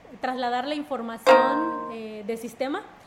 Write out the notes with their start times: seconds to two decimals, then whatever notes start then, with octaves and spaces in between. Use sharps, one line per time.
1.27 D#3 A#3 C5